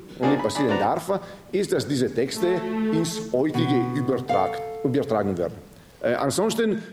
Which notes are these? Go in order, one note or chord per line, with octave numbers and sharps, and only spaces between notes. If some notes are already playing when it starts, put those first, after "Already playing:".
A#3 C4 D4 D#4 F#4 G#4
G#4 B5
D4 G#4 B5
C4 D4 F#4 B4 A#5
A3
B2
A4 F5